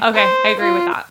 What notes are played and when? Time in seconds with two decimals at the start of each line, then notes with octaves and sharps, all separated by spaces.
0.14 C5
0.60 F4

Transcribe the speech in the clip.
okay, I agree with that.